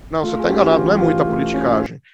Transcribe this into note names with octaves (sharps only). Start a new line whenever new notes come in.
A3 F4
G#4
C#4 G4
F4
E3 F#4
E3 F4
A3
C#4